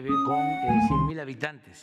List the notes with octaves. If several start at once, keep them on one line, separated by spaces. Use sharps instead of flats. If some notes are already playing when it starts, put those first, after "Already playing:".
C#4 D#6
F#5
D1 A3 A#3 G#5
C2 D#3 C#4 C6